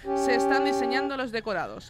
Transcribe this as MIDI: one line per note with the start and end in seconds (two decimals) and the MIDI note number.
0.06 1.06 61
0.06 1.06 67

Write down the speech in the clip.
Se están diseñando los decorados.